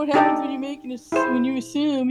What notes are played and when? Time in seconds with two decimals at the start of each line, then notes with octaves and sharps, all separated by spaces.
0.14 D4 D#4 G4 A4 D5 D#5
1.12 E4 G#4 C5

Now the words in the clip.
what happens when you make an ass- when you assume